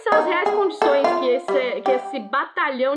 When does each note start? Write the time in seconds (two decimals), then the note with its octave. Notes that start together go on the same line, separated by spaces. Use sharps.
0.12 D#4
0.46 G#4
0.82 A4
1.04 F4
1.48 G3
1.86 G4